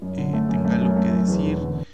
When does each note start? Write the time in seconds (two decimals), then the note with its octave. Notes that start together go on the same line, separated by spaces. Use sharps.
0.02 F#2
0.17 D3
0.33 A3
0.49 F#2
0.65 A3
0.81 F#2
0.96 A3
1.12 F#2
1.28 E2
1.44 E1
1.60 D3